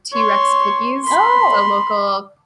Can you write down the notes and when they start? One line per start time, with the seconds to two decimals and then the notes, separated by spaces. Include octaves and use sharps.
0.13 C#5 C6
1.05 B5 C6